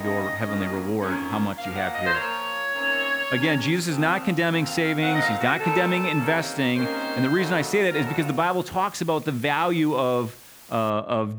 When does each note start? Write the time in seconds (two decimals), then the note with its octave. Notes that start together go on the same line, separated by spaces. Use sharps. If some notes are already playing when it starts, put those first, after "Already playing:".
Already playing: D#2 D#3 A3 C#4 D#5
0.42 F2 D#3 A#3 C#4
1.00 F2 D#3 A#3 C#4
1.57 A#2 F3 A#3 F5
1.76 F#5
1.95 D#5
2.06 C5
2.15 A#2 F3 A#3 C#5
2.72 C3 D#3 A#3 C#4
3.30 C3 D#3 A#3 C#4
3.87 A#2 F3 C4
4.45 A#2 F3 C4
4.64 F5
4.83 F5
5.02 A#2 A3 C4 F#5
5.13 D#5
5.22 F5
5.40 F#4
5.59 A#2 A3 C4 A4
6.17 C3 D#3 A#3 C#4
6.76 C3 D#3 A#3 C#4 C5
7.33 F2 D#3 F#3 A3
7.90 F2 D#3 F#3 A3 A#4
8.05 A4
8.13 F#4
8.18 F4